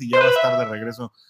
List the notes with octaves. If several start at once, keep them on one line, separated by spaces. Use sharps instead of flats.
C5
B4
B5
E5